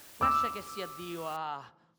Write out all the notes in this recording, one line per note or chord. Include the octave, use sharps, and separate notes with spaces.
D6 E6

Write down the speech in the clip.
Lascia che sia Dio a,